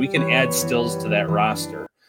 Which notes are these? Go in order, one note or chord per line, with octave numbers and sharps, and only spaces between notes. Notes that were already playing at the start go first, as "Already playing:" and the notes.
Already playing: G3
E3 C#5
B3
E3
G3
E3
E3
D4